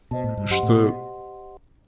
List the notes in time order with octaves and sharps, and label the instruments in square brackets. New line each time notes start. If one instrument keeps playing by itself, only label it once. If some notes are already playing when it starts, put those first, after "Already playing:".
[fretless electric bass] B2 [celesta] C5 D#5 A5
[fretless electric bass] A2
G2
[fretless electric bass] F#2 [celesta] G4 C5 D#5 F#5 C6
[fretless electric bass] A2
B2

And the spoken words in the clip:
što